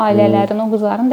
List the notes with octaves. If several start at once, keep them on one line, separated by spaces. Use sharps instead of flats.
A2